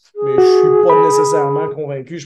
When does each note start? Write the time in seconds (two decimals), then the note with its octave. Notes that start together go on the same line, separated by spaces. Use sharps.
0.15 G#4
0.38 F#4
0.90 B5